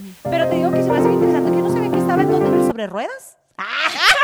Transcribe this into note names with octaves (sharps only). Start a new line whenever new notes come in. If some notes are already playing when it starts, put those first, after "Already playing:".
C3 D5 F5
C5 D#5
F3 C4
C3 C5 D#5
A#4 D5
F3 C4 A4
G4 A#4
C3 F4 A4
F3 C4
C3
F3 C4
D3 G4
F4 A4
G3 C4 G4
F4 A4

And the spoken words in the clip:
Pero te digo que se me hace bien interesante que yo no sabía que estaba en dónde, en el sobre ruedas.